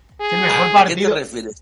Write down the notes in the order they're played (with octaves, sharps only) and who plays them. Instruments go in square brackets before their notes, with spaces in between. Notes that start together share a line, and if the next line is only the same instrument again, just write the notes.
[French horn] G#4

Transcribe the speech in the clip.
Es el mejor ¿A partido. qué te refieres?